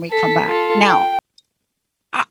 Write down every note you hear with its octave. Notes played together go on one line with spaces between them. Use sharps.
A4 B6
F4 A4
G5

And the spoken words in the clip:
we come back. Now,